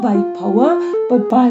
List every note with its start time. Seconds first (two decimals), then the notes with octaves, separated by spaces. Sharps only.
0.14 F4
0.94 A4
1.14 G#4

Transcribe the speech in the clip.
by power, but by